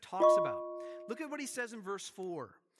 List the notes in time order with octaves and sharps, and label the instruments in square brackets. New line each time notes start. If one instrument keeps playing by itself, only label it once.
[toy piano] F4 D#5 C#6